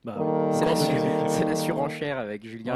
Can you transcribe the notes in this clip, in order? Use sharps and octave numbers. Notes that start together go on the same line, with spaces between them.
D#3 G3 A#3 A4